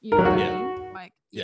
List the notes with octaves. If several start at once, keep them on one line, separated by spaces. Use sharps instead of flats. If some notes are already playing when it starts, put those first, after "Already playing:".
A#4
F#3
F#4